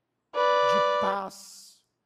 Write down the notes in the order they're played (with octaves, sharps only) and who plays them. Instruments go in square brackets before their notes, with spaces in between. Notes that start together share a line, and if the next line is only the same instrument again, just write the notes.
[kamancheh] B4 D5